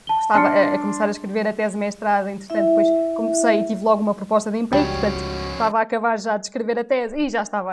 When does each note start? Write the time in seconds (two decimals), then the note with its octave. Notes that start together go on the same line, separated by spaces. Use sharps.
0.07 A5 G7
0.34 D4 A5 C6 F6 C#7
2.50 E4 E5
4.73 C#2 F3 G3 C#4 F#4